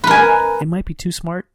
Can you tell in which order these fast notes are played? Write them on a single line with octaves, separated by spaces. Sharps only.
B4 A#4 G#5